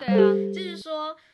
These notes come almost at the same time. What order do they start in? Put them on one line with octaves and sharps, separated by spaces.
G3 C5 A4 G4